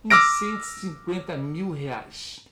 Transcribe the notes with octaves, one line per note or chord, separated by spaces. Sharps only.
D6 E6 F6 A#6 D7